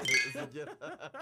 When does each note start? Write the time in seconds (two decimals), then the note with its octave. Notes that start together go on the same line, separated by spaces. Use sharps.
0.05 G7
0.08 C7
0.11 C#7
0.14 G#6
0.17 D#7